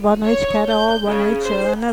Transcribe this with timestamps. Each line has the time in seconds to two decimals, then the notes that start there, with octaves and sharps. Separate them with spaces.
0.24 C#5
0.69 G6
1.07 C#3
1.43 C5